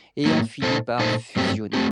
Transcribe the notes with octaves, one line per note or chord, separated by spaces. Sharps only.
A2 F#3 A#3
A#2 A3 D#4 A4 C5
A#2 A3 D#4 A4 C5
G2 F#3 A3 C4 G4
A3 C4 G4